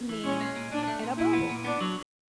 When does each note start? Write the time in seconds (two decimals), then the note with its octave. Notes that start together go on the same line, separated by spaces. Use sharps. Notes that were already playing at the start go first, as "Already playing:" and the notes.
0.09 E3
0.24 A#2 C#4
0.41 G#3
0.56 A#2
0.71 A#2 D4
0.88 A3
1.03 A#2
1.18 A#2 E4
1.33 B3
1.49 A#2
1.65 B3 D4
1.81 F#3